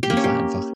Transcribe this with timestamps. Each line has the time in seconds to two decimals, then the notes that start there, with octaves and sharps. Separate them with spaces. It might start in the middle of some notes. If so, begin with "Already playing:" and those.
0.03 G4
0.10 A#3
0.17 C#4
0.24 G4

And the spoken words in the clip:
DeFi einfach